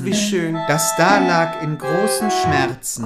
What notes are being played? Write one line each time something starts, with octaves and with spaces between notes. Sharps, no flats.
G#3
E5 A5
B3 C#4
G4 C5 G#5
E4 F#4 G#5
F#2 A#2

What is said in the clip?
wie schön. das da lag in großen Schmerzen,